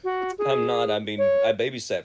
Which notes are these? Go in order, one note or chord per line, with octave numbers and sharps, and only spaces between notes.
F#4
G#4
C#5